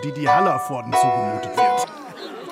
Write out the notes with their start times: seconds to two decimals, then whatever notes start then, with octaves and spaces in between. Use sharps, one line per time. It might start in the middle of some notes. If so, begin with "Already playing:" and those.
Already playing: B4
0.26 D5 F#5 B5 D6
0.92 F#4 B4 E5
1.57 B4 F#5 C6